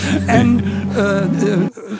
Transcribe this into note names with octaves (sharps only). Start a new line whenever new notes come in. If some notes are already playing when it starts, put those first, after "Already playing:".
Already playing: F#2 C#3 G3
E3 G3 C#4